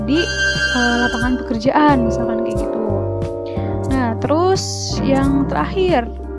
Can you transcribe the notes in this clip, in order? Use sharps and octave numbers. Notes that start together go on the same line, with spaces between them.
F6 G6 G#6
C#4 F4 C#5 E5
E3 F#3 G#3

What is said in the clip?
di uh, lapangan pekerjaan misalkan kayak gitu nah terus yang terakhir